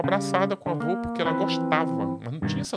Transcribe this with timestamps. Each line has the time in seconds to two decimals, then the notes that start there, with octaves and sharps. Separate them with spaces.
0.04 C#3 G3
0.66 D3
0.80 A#3
1.25 E3 F3 C4 B4
2.42 G2 B2 D3 D#3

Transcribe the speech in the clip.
abraçada com o avô porque ela gostava, mas não tinha essa